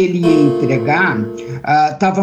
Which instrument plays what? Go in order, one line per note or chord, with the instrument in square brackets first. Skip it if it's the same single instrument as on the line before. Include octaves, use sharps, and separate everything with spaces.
[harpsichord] A#2 A3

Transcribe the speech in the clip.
ele ia entregar, estava